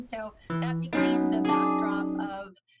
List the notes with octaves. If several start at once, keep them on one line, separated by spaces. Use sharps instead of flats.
E3
F#3 B3 C#4 D#4
D4 G#4